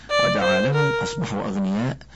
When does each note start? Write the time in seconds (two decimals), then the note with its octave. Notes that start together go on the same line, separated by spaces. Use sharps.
0.11 D5
0.42 C5
0.74 A#4